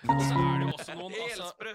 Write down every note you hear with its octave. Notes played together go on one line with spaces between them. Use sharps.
C#3 A#5
F3 B5